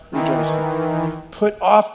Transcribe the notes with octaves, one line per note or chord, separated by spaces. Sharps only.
D#3 E3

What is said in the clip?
rejoicing. Put off